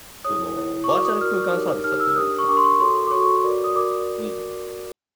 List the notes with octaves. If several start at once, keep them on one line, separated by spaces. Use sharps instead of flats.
E4 G#4 C#5 D#6
E4 G#4 C#5
C#6
F#4 A#4 D5 D6
D#6
F#4 A#4 D5 F6
D#4 G4 A#4 C#5
D#4 G4 A#4 C#5 F6
E6
D4 G4 A#4 D#6
C#6
D4 G4 A#4 D6
C6
C#6
F#4 A4 C#5 C6
D6
F#4 A4 C#5 C#6
F#4 A#4 D5
D#6
F#4 A#4 D5 D6